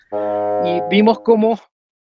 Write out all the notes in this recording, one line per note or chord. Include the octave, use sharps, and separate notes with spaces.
G#2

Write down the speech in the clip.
Y vimos cómo